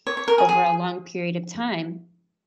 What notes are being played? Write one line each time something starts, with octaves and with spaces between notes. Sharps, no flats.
C#5
C#5
A#4
G#4
G#4